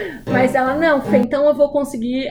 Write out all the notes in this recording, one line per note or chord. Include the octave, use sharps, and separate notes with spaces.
C3 D#3 G3
F#2
D#3 G#3 B3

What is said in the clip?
Mas ela, não, Fê, então eu vou conseguir.